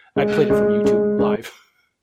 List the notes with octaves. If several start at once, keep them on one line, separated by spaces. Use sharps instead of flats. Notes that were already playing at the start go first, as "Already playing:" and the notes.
G#3
G#3
G#3
G#3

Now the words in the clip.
I played it from YouTube live.